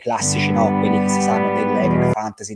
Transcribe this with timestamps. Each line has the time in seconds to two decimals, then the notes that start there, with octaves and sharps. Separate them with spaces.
0.18 G2 D3 G3 B3
1.79 E2 B2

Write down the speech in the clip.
classici, no? quelli che si sanno nell'epic fantasy,